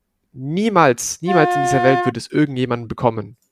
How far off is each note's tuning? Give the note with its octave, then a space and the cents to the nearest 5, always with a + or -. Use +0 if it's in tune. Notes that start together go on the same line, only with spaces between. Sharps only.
F4 +35